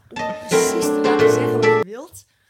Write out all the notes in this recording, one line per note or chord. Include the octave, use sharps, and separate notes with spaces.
D#5 A5
F#3 A3 C4 E4 A#4
D4
D4 F#4 G#4 A4 C5
A#2 A3 C6
G#4 A4 D5 E5